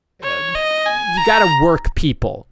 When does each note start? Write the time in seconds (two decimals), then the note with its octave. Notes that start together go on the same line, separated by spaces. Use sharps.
0.24 C#5
0.55 D#5
0.86 G#5
1.17 A#5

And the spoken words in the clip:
uh, you got to work people.